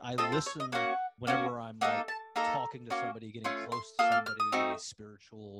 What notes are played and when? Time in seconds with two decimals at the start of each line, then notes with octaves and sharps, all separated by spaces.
0.18 C4 F4 A4 D#5
0.32 C5
0.46 C#5
0.60 D#5
0.72 A#3 C#4 F#4 F#5
1.27 A#3 C#4 F#4
1.81 A#3 D#4 A4 F#5
2.08 A5
2.36 A#3 D#4 A4 A#5
2.90 A#3 C#4 F#4
3.44 A3 C#4 F4 C6
3.72 C6
3.99 A#3 F4 A4 D#6
4.12 F6
4.26 F6
4.40 D#6
4.52 A3 C4 D#4 F#4